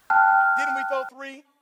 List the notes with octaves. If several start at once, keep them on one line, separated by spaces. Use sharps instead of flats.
G5 A5 F6 F#6